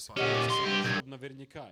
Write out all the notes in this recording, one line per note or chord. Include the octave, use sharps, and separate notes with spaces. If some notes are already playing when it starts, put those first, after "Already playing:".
A#2 C#4 G4 D#5 F#5
D6 D#7
C2 C6
G2 G4
B1 G2 G6 G#6